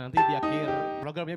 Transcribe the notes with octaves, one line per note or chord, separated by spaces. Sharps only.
G4 A5
D#4
G4